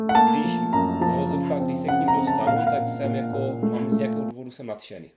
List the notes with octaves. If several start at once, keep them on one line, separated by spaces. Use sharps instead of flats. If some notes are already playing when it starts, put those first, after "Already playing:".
Already playing: A3
F#5
A#3 A5
F3
F#2 A#5
F3 A5
C#3
C4
C#3 F#5
A#5
C4
A5
A#2 F5
F#5
F5
A#2
A#2
A#2
A3
A3